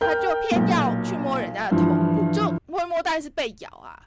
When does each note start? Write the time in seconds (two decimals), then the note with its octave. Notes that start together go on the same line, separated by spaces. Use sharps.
0.01 A#4 G5 G6
0.51 B1 A#2
1.71 G2 E3 F3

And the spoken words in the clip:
他就偏要去摸人家的头部，就摸一摸，但是被咬啊。